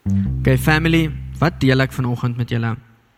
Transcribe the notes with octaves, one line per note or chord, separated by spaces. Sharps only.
G2
C2